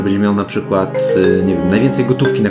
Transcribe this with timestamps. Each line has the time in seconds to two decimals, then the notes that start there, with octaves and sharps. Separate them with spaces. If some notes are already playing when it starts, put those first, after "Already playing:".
Already playing: A#2 F3 G#3
0.52 C3 D#3 G#3
0.94 C5
1.09 A#4
1.24 G#4
1.38 C2 C3 G3 C#4
2.25 G4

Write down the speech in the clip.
będzie miał na przykład, y, nie wiem, najwięcej gotówki na